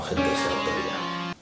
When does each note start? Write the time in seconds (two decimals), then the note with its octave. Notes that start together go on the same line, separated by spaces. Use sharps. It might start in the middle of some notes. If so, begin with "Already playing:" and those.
0.17 G3 C#4
0.37 A#3
0.49 A#3
0.57 G#3
0.77 G3
0.97 F3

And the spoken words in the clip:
agentes de autoridad.